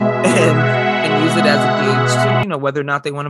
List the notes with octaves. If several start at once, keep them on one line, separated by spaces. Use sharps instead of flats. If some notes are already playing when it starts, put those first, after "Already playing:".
Already playing: B2 G#3 E5
F#5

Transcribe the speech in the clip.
Yeah. and and use it as a gauge to you know whether or not they want to